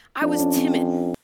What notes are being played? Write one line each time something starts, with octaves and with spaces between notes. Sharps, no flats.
F2 D4
C#4
C4